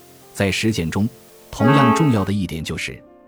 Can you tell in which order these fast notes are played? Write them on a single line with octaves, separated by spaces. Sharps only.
C#4 G#4 A3